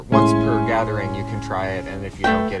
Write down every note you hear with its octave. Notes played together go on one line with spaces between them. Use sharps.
A2 G#3 C#4 E4 G#5 C6
A3 B4 G5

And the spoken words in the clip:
once per gathering you can try it, and if you don't get